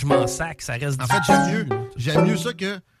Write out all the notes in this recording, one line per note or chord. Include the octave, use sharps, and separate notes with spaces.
C#3 C4 F#4 C#5
G5 G#5 A#5 C6 F6
G3 C#4 F5 C#6 G6
G4
E3 F#3 G3 D4 E6 D7